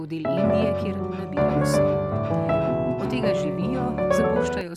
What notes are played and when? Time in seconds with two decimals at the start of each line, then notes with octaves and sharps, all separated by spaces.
0.25 C#3 E5
0.37 D5
0.44 F#2
0.50 D5
0.62 F#2 D5
0.81 G3
0.99 F#3
1.18 F#3
1.37 D2 D5
1.49 D5
1.55 D3
1.61 C#5
1.74 G2 D5
1.93 D3
2.12 A2
2.30 E3
2.49 C#2 E5
2.67 B2
2.86 B2
3.05 C#2
3.23 F#3 D5
3.43 F#3
3.61 D2
3.80 D2
3.98 F#3 D5
4.11 C#5
4.17 E2
4.24 A4
4.36 E2 B4